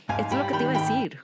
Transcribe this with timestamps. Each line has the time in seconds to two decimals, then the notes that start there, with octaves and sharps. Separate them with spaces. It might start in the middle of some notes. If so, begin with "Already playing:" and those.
0.09 G#2 F5 G#5
0.31 G3 G5 B5
0.53 D#3 G5 B5
0.74 G#2 G5 B5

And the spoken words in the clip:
Esto es lo que te iba a decir.